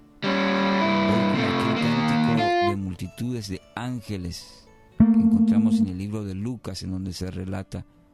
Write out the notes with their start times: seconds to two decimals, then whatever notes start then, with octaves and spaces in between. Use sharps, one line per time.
0.24 G3 C#4
0.80 G2 E4
1.34 C3 A3
1.76 D#3 A#3
2.39 F4
5.00 A3 A#3